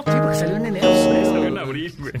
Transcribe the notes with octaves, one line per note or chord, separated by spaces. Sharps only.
D#3 G#3
D#2 F#3